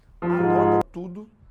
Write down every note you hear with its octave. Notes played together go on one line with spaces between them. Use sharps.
F3
G#2
G#2